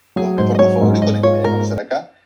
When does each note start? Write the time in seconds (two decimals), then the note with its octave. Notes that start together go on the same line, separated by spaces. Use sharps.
0.16 F#3 G#4
0.38 G#2 C5
0.55 D#5
0.59 F#3 C#5
0.81 G#2
1.02 G#2 D#5
1.23 F4 C#5
1.44 G#2 A#4